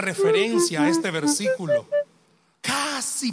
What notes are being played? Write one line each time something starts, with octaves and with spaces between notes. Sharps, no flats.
G4
A4
G4
F4
D4
E4
D4
C5
D5
D5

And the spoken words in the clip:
referencia a este versículo casi